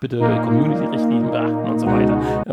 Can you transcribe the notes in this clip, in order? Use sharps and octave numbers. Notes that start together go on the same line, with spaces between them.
A#2 A#3 D#4
C#2 B2 G#3 D#4 F#4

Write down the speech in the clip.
Bitte Community-Richtlinien beachten und so weiter.